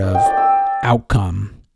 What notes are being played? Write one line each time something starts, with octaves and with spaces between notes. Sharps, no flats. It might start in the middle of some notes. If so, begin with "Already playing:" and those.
D#5
G5
D5
E6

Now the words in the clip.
of outcome